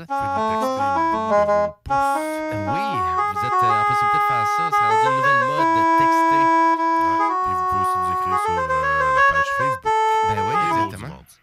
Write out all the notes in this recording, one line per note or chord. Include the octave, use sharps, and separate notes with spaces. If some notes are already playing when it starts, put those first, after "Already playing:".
C#4
A3
C4
C#4
E4
A3
G#3
G#3
C#4
D#4
C#4
F#4
G#4
G#4
F#4
G#4
G#4
A4
C5
C#5
C5
E4
E4
G#4
F#4
G#4
A4
C5
C5
C#5
C5
C#5
C#5
C#5
C5
A4
A4
G#4
E4